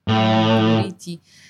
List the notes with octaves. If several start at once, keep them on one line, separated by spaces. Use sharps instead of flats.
A2